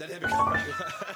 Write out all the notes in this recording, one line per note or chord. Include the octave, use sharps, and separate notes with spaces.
F#6
A5
C#6
D6
A6